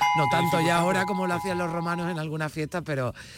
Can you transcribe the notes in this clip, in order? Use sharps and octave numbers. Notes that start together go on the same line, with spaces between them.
G#5 B5 C7